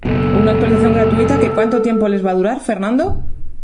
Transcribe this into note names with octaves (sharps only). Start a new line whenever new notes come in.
F#1 B2 A4